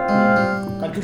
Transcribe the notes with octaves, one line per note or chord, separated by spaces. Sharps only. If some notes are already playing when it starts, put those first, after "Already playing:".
Already playing: C4 F4 C5 F5
G#3
G3